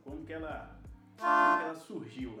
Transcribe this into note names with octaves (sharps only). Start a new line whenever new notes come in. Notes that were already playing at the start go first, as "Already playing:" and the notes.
A3 D4 F4